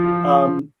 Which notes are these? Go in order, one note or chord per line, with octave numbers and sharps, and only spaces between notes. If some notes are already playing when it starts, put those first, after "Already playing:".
Already playing: F3